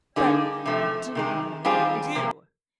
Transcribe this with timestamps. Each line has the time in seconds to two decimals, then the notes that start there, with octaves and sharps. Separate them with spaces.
0.16 D3 G3 A#3 D#4 G#4
0.66 C3 F3 A3
1.15 C3 D#3 G#3
1.65 D#3 G3 C4 F4 G#4
2.15 C3 F3 A#3